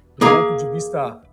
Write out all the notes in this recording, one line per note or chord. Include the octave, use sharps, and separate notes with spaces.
A#3 G#4 A#5